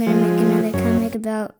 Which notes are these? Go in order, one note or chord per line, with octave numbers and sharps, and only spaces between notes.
F3 G#3
F#2 C#4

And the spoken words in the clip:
gonna make another comic about